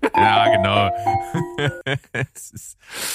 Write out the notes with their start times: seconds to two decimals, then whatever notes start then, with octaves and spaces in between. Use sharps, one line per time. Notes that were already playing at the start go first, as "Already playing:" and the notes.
0.14 F4 A5
0.25 G5
0.36 F5
0.46 F4 E5
0.76 A#4 F5
1.06 F4 G5
1.36 F4
1.66 C5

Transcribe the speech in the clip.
Ja, genau. es ist,